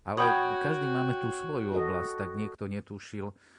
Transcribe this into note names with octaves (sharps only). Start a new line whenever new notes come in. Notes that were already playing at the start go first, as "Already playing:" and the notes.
F#4 C#5 F#5 G5 B5 D#6
F#4 A4 D#5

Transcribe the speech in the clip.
Ale každý máme tú svoju oblasť, tak niekto netušil